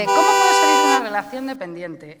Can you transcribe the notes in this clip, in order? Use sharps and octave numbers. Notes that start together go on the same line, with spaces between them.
G4 B4